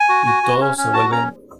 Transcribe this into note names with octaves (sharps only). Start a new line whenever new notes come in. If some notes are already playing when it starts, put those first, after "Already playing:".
Already playing: G#5
F#4
F#4
F#4
C#4
C#4
F#4 A5
C#4 A#5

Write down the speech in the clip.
y todos se vuelven